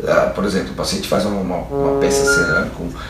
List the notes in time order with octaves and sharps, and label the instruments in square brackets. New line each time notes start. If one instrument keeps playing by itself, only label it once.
[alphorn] C#3
[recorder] F6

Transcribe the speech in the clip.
por exemplo, o paciente faz uma, uma peça cerâmica com